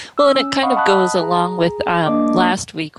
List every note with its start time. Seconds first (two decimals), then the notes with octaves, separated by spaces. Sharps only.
0.18 E6
0.35 C#4
0.63 D#5 F5 F#5 B5 C#6 D#6
0.75 D#5 F#5 A5 B5 D#6 F#6
1.21 G#4 A#5
2.06 A#3 D4 D#5 D6